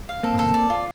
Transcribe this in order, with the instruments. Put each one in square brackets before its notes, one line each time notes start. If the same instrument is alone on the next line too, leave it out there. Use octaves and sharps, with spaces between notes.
[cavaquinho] F5
[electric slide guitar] A#3 C4 [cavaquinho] A4
[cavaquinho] A4
D5
F4